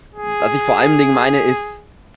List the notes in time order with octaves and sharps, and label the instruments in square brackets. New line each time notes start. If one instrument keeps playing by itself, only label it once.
[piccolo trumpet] G#4